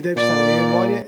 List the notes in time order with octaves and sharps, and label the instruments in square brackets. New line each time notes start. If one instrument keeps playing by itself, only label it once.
[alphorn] A#2 [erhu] D5